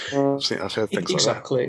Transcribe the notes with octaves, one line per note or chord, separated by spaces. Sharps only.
C#3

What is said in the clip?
I've seen I've heard things Exactly.